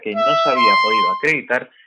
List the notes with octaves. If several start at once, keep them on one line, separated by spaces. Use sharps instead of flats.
E5
C6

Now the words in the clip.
que no se había podido acreditar